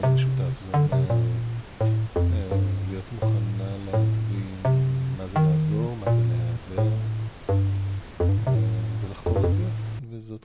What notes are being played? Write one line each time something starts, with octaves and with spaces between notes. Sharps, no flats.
C3
D3
C3
A#2
A2
F2
G2
A2
A2
C3
D#3
A#2
A2
G2
F2
G2
A2
C3
A2
F2
G2
F2
G2
A2